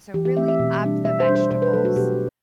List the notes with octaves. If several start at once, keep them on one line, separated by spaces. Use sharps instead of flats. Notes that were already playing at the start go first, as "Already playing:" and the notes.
E3 G4
G4
A3 C4 E5
E5
B2
G3 D4
B2 E5
C5
G3 D4
C5
B2 C5
B4
F#3 A3 A4
F#4
B2 G4